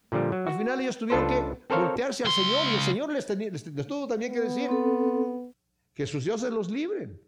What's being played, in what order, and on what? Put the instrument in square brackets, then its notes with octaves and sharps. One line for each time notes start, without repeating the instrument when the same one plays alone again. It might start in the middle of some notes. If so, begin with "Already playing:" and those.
[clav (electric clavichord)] A#2 D3 F3 G3
F#3
F#4
C#2 D4 F4 A4 B4 C5
C4 A4 A#4 C5 C#5 F5
[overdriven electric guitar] C#2 C6
[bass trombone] B3
[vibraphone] C4 A4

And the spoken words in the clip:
Al final ellos tuvieron que voltearse al Señor y el Señor les, tuvo también que decir que sus dioses los libren.